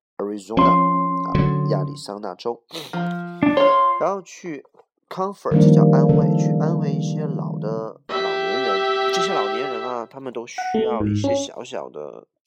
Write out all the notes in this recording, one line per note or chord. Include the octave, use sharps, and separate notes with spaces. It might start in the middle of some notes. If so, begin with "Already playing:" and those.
F3 C#4 C6
D3 F#3
F3
D4
F4 C#5 C6
D#3 F3 G3 A#3 D4
C#3 A4
G4 E5
F#5
A3
G#2
C#4